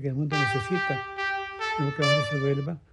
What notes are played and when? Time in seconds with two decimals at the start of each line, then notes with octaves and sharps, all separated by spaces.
0.32 G4
0.74 G4
1.17 G4
1.60 A4
2.02 D5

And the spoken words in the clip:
que el mundo necesita. De que a se vuelva,